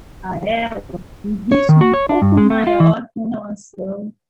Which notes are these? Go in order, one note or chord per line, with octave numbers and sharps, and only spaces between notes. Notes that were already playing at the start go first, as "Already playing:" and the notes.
C#5
D#3
F#4
C#5
D4
G2
G#3
A3
F4
E3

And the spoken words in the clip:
a ela um risco um pouco maior com relação